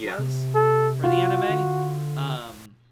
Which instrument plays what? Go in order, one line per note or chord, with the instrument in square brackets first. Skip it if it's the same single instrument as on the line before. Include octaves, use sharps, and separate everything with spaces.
[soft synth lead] C3
[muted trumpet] A4
[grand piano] F4 [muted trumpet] F#4
[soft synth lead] D3